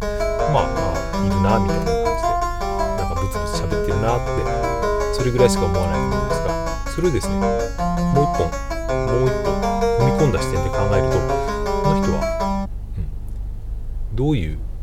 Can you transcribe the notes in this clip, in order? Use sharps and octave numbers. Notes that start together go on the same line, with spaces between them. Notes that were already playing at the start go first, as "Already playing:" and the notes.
G#3
E4
A#2
C3
E3
C#4
G3
G3
G3
E3
A#3
E4
F4
F4
G3
E4
G4
C4
G#3
E3
G#3
C3
C4
C3
A#2
E4
G#3
C#4
C#4
G3
G3
G3
C3
G#3
E3
E3
C#4
C#4
C#4
G3
A#2
C#4
F3
F3
F3
C#4
C#4
E4
C3
C3
G#3
G3
A#3
A#3
G3
C#4
C3
C4
C3
C3
C#4
C#3
G#3
G3
G3
C#4
E4
G3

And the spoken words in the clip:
まああいるなみたいな感じでなんかブツブツ喋ってるなってそれぐらいしか思わないと思うんですがそれをですねもう一本もう一歩踏み込んだ視点で考えるとこの人は、うん、どういう